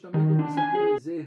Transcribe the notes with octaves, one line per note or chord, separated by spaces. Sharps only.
D#3
D4
G#5
G#4